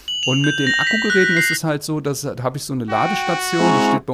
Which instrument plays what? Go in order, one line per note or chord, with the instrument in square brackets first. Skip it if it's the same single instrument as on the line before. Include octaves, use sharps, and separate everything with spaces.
[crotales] F#7
F7
G6
A#6
B6
F#6
C7
[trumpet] F#4 [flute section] G5
[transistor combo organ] G#3 C4 E4 [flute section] G#5 A#5 C#6